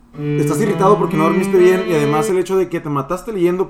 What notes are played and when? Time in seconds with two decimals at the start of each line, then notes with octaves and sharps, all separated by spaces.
0.15 D3
0.63 E3
1.10 G3
1.57 A3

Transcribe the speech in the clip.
estás irritado porque no dormiste bien y además el hecho de que te mataste leyendo